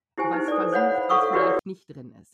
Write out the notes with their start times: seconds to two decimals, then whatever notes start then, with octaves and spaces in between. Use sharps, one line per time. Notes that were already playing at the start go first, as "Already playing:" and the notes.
0.18 E4 G4 C5 G#5
0.33 D#4 B4 C5
0.48 A4 D5
0.73 C5 C#5 F5 F#5 B5
1.09 A4 F5 F#5 C#6 D#6 E6
1.33 E4 F#4 G4 B4 C#5 D5